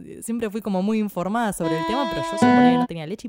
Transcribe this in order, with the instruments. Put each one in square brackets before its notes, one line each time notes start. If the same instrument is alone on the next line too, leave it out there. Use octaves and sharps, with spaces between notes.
[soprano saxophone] E4
[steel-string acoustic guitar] B3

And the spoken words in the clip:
siempre fui como muy informada sobre el tema, pero yo suponía que no tenía leche